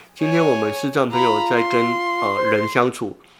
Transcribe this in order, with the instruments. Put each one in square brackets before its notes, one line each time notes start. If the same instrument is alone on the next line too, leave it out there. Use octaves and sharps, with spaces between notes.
[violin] C#5 G#5
[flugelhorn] F4 [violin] A#5 B5
[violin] C6
[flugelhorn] C5